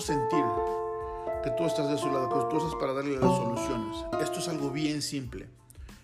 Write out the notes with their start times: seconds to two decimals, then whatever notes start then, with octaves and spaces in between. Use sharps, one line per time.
0.08 A4
0.32 F4
0.57 A4
1.27 E5
2.02 F4
2.31 A#3
2.54 A#4
2.72 C6
3.22 C3 F#3 C#5 A5
3.56 E4
4.12 F4 D#5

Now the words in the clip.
sentir que tú estás de su lado, que tú estás para darle las soluciones. Esto es algo bien simple.